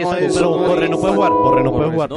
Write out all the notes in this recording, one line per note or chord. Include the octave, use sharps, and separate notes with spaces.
G#2 E3 F#4
B4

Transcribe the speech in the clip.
no es- Pero no Borré es no puede jugar, Borré no puede Borré jugar no.